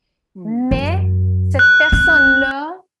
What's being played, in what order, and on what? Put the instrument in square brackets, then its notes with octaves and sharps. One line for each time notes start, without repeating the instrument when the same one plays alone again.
[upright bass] F#2
[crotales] F#6
[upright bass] C#4